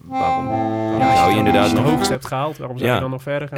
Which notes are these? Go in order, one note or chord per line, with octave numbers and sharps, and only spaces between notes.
C4
A2
C4
E2
B3
G3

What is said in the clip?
waarom, waarom zou je inderdaad als je nog... het hoogste hebt gehaald, waarom zou je dan nog verder gaan?